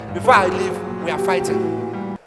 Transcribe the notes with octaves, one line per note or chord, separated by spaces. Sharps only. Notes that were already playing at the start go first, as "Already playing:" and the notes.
Already playing: A1 E3
G2
A#2 A4
G#4
F3 F#4
A#2 F#4
F#3
A#2
F#3 F#4
A#2 G4
F#3
G4
A2 F#4
E3
A#2
G3